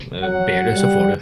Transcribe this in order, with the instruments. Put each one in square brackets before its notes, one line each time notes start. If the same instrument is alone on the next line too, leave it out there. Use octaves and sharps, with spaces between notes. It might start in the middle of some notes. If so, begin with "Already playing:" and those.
[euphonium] F#3 [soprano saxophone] F#5
[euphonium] G3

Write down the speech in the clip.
Ber du, så får du.